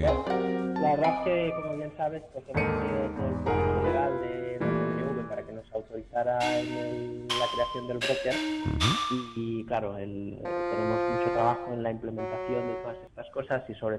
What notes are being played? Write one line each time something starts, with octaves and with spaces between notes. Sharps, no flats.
C#3 C4 G#4
F#3 C4 G4 A#4 D5 F#5
A5
C4 D#5 G#5 B5 D6
D#2 G#2 D3 D#3 C#7 D#7
E2 G#2
F1 G#2 G#4 A#4 F#5 A#5
E4 F4 B4
A#2 E3 G3 A3
D#4
C6
C#5
D#4
D6
F3
F#3